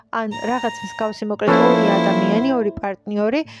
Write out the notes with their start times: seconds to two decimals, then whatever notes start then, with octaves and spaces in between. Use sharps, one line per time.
0.32 A#5
1.48 F3 A#3 C#4 E4 A4 B4 C5